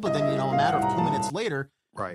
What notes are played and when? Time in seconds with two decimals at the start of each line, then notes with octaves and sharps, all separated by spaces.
0.06 C2 D#5
0.16 D#5
0.21 E5
0.28 C2
0.37 E5
0.51 A#2 F5
0.68 F#5
0.75 C2
0.82 A#5
0.98 A#2 A5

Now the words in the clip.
But then you know, a matter of two minutes later, Right.